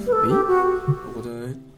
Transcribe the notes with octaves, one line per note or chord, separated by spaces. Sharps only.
B4
A4
G4
F#4